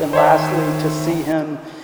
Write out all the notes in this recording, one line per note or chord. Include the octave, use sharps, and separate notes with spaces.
D#3 C5 C#5 E5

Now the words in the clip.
And lastly, to see him,